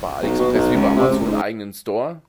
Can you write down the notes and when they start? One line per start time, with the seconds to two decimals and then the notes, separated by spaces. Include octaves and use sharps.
0.22 B1
0.39 B2
0.54 B1
0.74 C#2
0.96 C3
1.10 C#2
1.27 G#2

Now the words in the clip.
bei AliExpress wie bei Amazon einen eigenen Store.